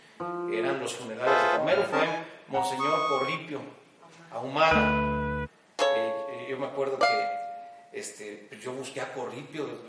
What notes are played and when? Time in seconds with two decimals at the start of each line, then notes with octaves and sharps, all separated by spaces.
0.20 F3
1.26 F4 G#4 A4 B4 C5 E5
1.56 D#3
1.70 A2 F6
1.92 C4 C#4 G#4 A#4 A5
2.05 G#5
2.54 F#5 A#5
2.80 C#6 D#6
4.71 D2 A3 B4
5.79 C#3 A4 C#5
7.01 D5 F5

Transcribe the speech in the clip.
Eran los funerales de Romero, fue Monseñor Corripio, Ahumada, eh, eh, yo me acuerdo que este, pues yo busqué a Corripio